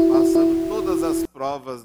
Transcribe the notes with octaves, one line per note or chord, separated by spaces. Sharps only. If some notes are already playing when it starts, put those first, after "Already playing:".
Already playing: E4 F#4
E4
E4